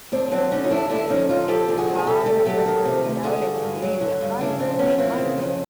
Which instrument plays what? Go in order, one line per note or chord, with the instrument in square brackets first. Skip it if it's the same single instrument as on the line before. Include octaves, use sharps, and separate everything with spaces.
[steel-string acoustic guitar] D#2 C4 D4
F#3 C4 D4
D3 C#4 D#4
D#4
D#2 D4 E4
D3 D4 E4
F2 C#4 D#4
F2 D#4 F4
F3 G4 A4
D3
F#4 G#4
F2
G#4
C3 G4 A4
D2 G4 A4
F#3 G4 A4
D#3
C3
D2
D3 F#4 G#4
G2
G2
F#3
D3
G2
C#3 D4 E4
F2 C4 D4
F2 B3 C#4
E3 A#3 C4
C#3
F2